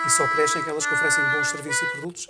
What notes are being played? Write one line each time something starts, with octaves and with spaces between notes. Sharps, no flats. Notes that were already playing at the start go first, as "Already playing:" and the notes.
Already playing: E4
D4
B4